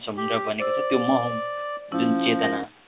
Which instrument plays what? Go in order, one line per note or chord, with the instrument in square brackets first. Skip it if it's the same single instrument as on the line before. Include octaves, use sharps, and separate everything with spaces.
[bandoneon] G4
[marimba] C5 E6 [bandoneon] D5
[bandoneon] F3 [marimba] C#4 E4
[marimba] A#4 A#6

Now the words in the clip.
समुद्र बनेको छ त्यो म हुँ जुन चेतना